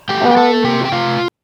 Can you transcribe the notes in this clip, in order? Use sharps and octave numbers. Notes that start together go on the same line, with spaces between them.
A3 G4 G5
G5
A3 A4 A5
C3 G4 G5
G5
C3 F4 F5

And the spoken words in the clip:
Ähm,